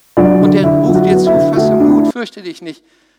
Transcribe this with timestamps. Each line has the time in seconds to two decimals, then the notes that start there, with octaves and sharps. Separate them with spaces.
0.17 F#3 D4 D5
0.41 D3
0.63 D3 E4 E5
0.88 F#3
0.95 F#4 F#5
1.11 B3
1.26 E4 E5
1.34 D3
1.57 A3 F#4
1.80 D4
1.88 E4